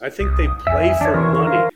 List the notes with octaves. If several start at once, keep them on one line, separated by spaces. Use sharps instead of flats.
C2 D#6
F2 E5 G#5
D#3 D4 C#5 D5
E3 A#4 C5 C#6
A#4 C5 F5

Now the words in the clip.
I think they play for money.